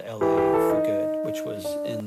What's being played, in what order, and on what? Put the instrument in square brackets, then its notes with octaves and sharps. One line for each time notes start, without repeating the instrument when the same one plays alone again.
[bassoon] E3 [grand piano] G4
[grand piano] G4
A4
D#4
D4